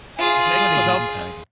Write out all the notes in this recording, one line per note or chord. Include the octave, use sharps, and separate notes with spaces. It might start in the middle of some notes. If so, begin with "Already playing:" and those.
F4 G#4